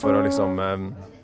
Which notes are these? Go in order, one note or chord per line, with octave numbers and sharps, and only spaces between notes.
C#4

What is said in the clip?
for å liksom eh,